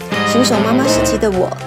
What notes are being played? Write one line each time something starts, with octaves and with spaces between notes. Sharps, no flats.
G#2 G3 G#3 D#5
A2 C3
E3 D#4 C5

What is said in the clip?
新手妈妈时期的我，